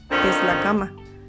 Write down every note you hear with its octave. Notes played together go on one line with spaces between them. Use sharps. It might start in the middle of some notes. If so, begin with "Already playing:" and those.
D3 D#3 F3 C4 C#4 D#4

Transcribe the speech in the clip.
es la cama.